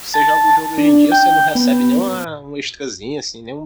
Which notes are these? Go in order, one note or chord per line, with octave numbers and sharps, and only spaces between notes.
A5
D4
G5
B3